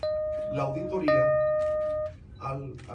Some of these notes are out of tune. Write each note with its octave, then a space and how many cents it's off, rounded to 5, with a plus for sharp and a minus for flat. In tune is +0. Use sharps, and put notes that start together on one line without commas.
D#5 -20
D#5 -25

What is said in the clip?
la auditoría al,